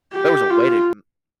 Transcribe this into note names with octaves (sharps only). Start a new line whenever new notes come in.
G4
F4